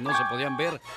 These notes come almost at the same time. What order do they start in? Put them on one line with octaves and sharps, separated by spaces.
D6 G#5 C#6 G5